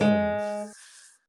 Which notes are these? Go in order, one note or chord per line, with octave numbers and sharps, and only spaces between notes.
G#3